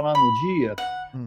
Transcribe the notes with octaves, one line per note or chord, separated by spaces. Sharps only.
B5
F#5